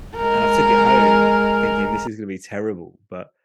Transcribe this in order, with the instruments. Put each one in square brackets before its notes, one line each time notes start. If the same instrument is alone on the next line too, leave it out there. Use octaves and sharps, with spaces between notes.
[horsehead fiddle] G#3 A#4